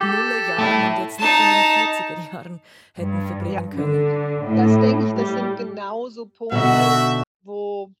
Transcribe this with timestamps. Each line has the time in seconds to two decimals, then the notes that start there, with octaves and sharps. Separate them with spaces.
0.01 G4 A4
0.58 A3 E4 A5
1.19 D#4 A5
2.99 G2
3.74 D3
4.44 A2
5.16 G3
6.52 B2 D3 D#4 F#4 E5